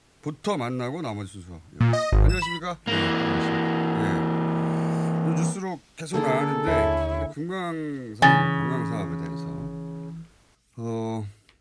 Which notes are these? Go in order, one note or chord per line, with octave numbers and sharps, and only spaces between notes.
A#2
D#5
G#1
E7
B5
E3 A#3
D3 A#3 G#4 A4
D#2 E4 C#5 G#5
C#3 E3 G#5 A6